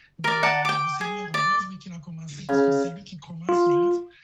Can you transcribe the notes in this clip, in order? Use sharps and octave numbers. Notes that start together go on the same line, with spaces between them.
A#4 D5
D5 F#5 A5 A#5
G5 D6
G#4
D5
C#3
F4